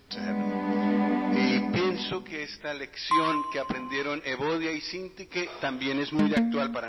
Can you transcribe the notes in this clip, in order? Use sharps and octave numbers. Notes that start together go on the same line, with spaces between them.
G3 G#3 B3 D4
C6
G#3
A#3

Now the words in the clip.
te hebben. Y pienso que esta lección que aprendieron Evodia y Sintique también es muy actual para